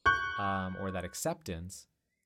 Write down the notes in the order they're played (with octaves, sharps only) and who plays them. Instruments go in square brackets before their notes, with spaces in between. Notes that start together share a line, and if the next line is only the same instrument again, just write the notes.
[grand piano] C#6 F#6 G6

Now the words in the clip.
um, or that acceptance,